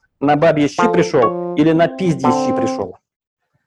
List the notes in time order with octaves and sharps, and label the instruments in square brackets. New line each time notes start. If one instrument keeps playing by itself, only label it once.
[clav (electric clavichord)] F3 [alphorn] A4
[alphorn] F3 [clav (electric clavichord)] C#5
[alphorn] C4
[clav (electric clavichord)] D3 [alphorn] C4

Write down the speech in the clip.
На бабье щи пришел или на пиздье щи пришел.